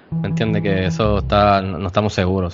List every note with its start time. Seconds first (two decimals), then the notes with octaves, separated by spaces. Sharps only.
0.12 E3
0.31 E3
0.48 E3
0.67 E3
0.86 E3
1.04 C2
1.22 C2